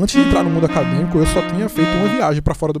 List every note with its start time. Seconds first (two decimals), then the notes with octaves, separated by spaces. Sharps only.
0.14 F3 C#4
0.68 F3 D#4
1.23 D#4
1.77 F3 D#4
1.95 C#3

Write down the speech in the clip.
Antes de entrar no mundo acadêmico, eu só tinha feito uma viagem para fora do